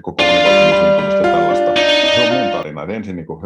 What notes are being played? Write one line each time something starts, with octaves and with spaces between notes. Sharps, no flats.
D4 F4
G3
G3
G3
F4
D4
D4 D#4
D4
F4